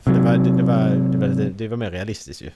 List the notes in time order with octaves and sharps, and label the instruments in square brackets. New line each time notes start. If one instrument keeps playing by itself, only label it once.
[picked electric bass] C3 F#3